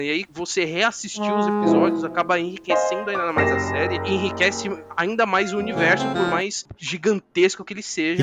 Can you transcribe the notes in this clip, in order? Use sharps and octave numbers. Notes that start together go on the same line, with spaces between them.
G#3
B2 F3 E4
C5 D#5 F5 G#5 C6
D6
F#1 F#2 G4 A#6 C7 E7
F5
F#3 B3 C#4
C#3 E3 A3 A4
C4
F3 C#4
D#4